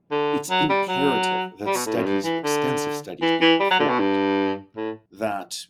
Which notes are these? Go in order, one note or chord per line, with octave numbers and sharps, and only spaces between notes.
D3
F#3
G3
F#3
G3
B2
A2
F#2
G2
E3
D3
E3
E3
G3
F#3
D3
B2
G2
A2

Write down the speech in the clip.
it's imperative that studies, extensive studies, be performed, that